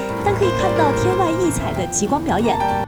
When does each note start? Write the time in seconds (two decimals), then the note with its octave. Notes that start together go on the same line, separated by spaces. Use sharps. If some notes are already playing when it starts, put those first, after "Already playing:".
Already playing: G3 C4 A#4
0.09 A2
0.26 A1
0.42 A#3 C5
0.60 G3 D5
0.75 A2 A#4
0.93 A#1 C5
1.09 A#3 C5
1.26 E3 A#4
1.43 E2 C5
1.60 E1 E5
1.76 F3 G5
1.94 D3
2.10 E2
2.27 F1
2.43 A#3 A#5
2.52 A5
2.60 G3 G5
2.68 A5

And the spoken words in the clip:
但可以看到天外异彩的极光表演。